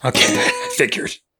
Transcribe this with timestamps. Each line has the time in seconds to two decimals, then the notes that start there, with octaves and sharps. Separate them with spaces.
0.15 C#4
0.21 D#5
0.28 D#4
0.35 B4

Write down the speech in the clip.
Okay, I figured.